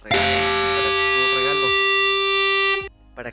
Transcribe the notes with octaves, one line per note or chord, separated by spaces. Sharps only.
G4 F5